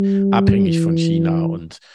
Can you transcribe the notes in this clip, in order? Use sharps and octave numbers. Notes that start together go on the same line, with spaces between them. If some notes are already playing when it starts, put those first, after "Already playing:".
Already playing: G3
E3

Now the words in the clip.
abhängig von China und